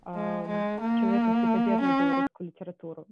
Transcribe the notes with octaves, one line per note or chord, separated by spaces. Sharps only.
G#3
G#3
A#3
C#4